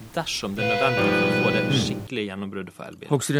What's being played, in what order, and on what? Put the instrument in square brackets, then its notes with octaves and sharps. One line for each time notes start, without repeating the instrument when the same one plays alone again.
[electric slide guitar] B2 F5 [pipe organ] B4
[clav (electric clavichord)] G#2 F3 G3 [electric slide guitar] B2 G#3 C#5